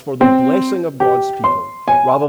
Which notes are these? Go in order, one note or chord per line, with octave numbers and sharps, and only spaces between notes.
C4
G4
C6
G#5